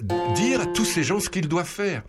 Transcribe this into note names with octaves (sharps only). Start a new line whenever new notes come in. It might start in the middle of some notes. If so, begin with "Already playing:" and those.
F3 F4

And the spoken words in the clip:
dire à tous ces gens ce qu'ils doivent faire.